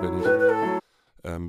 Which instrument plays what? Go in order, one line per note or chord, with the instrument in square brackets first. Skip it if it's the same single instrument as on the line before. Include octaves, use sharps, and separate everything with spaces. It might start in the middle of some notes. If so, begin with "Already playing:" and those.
Already playing: [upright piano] F#3 E4
[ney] A4
[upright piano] A2 [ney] B4
[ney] B4
A4
[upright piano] F#3 A3 E4